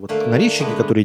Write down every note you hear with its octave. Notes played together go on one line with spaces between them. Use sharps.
D3 A3 A#3
D3 G#3 A3 B3 D4 D#4